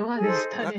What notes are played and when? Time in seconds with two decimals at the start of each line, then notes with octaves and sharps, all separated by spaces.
0.15 G#4
0.19 A4
0.22 D#4
0.26 C5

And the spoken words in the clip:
沼でしただね。